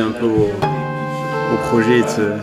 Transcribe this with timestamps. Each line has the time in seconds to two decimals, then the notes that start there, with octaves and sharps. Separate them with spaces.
0.62 D3 E3 A#3 G4 C5 G5 G#5
1.32 A4